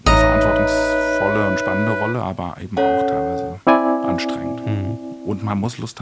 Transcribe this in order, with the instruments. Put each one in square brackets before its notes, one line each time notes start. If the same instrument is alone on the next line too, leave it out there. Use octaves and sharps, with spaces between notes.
[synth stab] A1 A#5 [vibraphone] D#4 C#5 E5 [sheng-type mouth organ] B4 [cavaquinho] D#5
[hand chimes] C#4 A4 C#5 F#5
[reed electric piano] C4 E4 D5 G#5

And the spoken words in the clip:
eine verantwortungsvolle und spannende Rolle, aber eben auch teilweise anstrengend. Mhm. Und man muss Lust